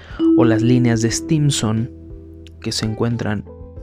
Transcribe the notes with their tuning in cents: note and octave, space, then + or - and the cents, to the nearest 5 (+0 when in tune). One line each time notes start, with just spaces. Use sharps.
E4 -15